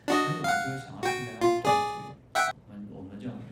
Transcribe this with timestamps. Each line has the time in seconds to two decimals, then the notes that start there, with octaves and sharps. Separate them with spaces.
0.08 D4 F#4 D#5
0.44 F5 F#5
1.03 F#4 G5
1.41 F4
1.65 G#4 D5
2.35 E5 F#5 G5